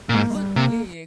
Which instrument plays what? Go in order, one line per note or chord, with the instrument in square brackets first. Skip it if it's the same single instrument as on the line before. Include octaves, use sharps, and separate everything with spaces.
[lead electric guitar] A#2
[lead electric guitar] G#2 [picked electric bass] A#3
[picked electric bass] G#3
G3
[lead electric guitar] C3 [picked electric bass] A#3